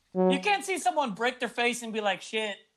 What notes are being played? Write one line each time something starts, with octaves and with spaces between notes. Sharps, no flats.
F#3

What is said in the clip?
you can't see someone break their face and be like, shit,